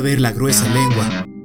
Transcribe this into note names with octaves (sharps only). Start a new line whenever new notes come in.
G#2
B2
B4
A2
F#2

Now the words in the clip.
ver la gruesa lengua,